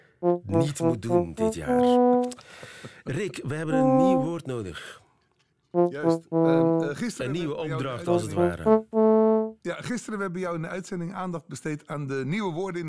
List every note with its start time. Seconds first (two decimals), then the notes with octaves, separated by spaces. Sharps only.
0.23 F3
0.52 E3
0.81 E3
1.10 F3
1.39 A3
1.68 B3
3.72 C4
5.75 F3
6.04 E3
6.33 E3
8.07 F3
8.37 F3
8.66 A3
8.95 A3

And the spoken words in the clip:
niet moet doen dit jaar. Rick, we hebben een nieuw woord nodig. Juist. Eh, gisteren Een nieuwe opdracht als het ware. Ja, gisteren hebben we jou in de uitzending aandacht besteed aan de nieuwe woorden in